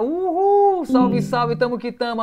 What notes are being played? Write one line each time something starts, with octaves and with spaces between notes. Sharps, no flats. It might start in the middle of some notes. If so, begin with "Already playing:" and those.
C4
G3
D#3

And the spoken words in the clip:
Uhul! Salve, salve, tamo que tamo.